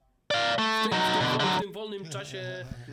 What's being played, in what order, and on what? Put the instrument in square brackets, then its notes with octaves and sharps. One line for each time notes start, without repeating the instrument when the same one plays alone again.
[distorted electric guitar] D5 F5
A3
F#3 D#4
B2 D3
D3 F#3